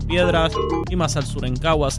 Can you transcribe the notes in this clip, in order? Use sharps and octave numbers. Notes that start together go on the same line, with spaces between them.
A#5 D6
D4 A4 C6
A4 D#5
F#4 G4 A4 A#4 C6
E4 F#4 G#5 D6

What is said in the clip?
Piedras y más al sur en Caguas.